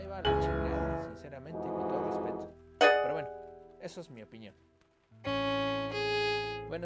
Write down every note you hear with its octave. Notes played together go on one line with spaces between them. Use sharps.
F#1 C#2 E3 G#4 G#5
F2 G#2 E3 G#3 F#4 D#5
G#4 D5 D#5 F#5
C#4
G#4